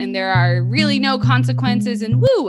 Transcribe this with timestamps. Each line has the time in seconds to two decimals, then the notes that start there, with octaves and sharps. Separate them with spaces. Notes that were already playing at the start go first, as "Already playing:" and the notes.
Already playing: B3
0.35 B2
0.78 G#3
1.23 B2
1.67 G#3
2.12 B2